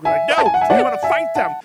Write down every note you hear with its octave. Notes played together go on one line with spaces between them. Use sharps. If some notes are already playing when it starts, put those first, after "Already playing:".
E5 G#5
A5
G#5
F#5
E5 G#5
D5 F#5
E5 G#5
F#5 A5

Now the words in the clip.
We're like, no, we want to fight them.